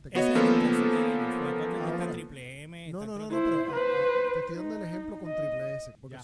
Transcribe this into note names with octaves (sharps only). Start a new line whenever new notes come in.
B3 F#4 C#5 D#5
F3 A#3 B3 C#4 F4 A4
E4 C5
B4 C5
D#4
D#5